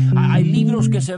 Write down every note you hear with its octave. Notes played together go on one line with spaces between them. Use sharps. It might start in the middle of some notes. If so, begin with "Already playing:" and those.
Already playing: C3
F#3
D#3
A3
C3